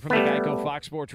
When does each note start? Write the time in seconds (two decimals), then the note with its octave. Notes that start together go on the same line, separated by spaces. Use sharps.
0.10 B3
0.13 A3
0.16 G3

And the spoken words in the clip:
from the Geico Fox Sports